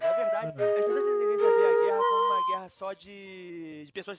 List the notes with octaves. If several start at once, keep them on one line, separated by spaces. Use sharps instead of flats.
E5
G#4 D#5
F#4
A#4
C6